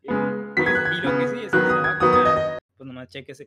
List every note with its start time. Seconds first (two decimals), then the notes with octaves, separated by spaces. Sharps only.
0.08 C#3 G#3 B3
0.57 D#3 F#3 B3 B6
0.66 G#6
0.75 F#6
0.85 G#6
1.04 C#3 B3
1.53 D#3 F#3 B3 F#6
1.69 D#6
1.84 G#6
2.00 D#3 F#3 B3 D#6
2.12 D#6
2.25 D#5
2.36 D#5